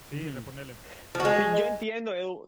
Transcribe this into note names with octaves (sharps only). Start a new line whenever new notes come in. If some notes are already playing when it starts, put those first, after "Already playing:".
F3
F#4
G#3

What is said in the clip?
Sí, responderle. Sí, yo entiendo, Edu.